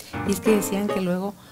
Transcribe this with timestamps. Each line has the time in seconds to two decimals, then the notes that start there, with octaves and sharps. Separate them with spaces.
0.13 D2 G2 A#2
0.26 F2 A#3
0.46 G#1 G2 C4 D#4 A4 B4
0.89 G#4 C#5 D#5